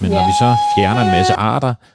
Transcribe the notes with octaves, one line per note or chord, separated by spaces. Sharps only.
G#5
F#4